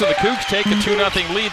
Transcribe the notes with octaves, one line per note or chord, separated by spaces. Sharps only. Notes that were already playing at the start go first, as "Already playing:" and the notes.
D5
G5
G#3
G#4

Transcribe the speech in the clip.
And the Cougs take a 2 0 lead.